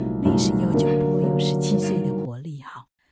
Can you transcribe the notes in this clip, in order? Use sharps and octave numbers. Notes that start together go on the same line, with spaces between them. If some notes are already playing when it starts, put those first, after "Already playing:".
Already playing: C2 A#2 F#3 A3 D#4
C2 A#2 F#3 A3 D#4
D3 F#3 A#3
D3 F#3 A#3
G2 D#3 F#3 A#3